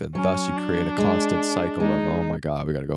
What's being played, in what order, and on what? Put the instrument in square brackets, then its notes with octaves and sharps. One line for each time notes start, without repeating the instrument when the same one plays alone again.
[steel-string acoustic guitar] F#3 [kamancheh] C#4
[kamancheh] D4
[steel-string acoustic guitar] G#3
[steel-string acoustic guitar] G#3 [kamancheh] D#4